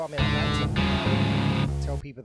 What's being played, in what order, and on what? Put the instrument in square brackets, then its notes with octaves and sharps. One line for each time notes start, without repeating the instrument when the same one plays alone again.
[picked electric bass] D#1 C#2 G#2 [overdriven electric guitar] D3
[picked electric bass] F1 D#2 G3 [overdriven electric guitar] C#3 F3
[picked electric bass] D2 G#2 G3
C#2